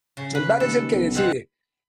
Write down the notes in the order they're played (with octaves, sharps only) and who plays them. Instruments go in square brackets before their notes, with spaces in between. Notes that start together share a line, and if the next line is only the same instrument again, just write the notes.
[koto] C#3
B4
[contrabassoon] D#2 [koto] A4
[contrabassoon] B1
[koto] B2 C4 F#5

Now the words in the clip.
El VAR es el que decide.